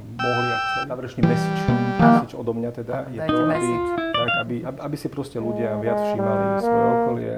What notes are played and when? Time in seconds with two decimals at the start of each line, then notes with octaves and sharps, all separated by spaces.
0.19 G5 E6
1.23 E3 G3
1.68 B2 A#3 B3
1.99 D#3 F3 A#3
3.29 D#4
3.55 F4
3.98 E4
4.14 D5
4.28 F5
5.38 G#3
5.84 G#3
6.17 G3
6.61 A#3